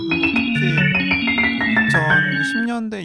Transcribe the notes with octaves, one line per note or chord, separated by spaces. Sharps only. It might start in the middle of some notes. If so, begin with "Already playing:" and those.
Already playing: E4
C#4 D#7
E7
A#3 D#7
D3
F#3 E7
D#7
C#4
D7
A#3
C7
C7
C#4 B6
A#6
A3
A6
C#3
G#6
F#3 G6
C#4